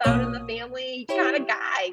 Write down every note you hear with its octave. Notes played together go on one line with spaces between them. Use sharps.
A#1 B2 A#3 C#5 D#6
E4 G4 C#5